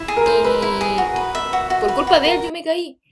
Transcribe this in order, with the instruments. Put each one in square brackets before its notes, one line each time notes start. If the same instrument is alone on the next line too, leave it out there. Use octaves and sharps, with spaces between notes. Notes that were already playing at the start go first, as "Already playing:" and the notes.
Already playing: [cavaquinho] E4
G#4
[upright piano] A#4
[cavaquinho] C5
[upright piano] B4 [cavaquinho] E5
[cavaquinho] E4
G#4
F#4
B4
E5
F#4
F#4
B4
F#4
A#4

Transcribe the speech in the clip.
Y por culpa de él yo me caí.